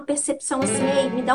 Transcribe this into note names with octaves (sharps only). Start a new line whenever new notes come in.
G3
A3
C#4
F#3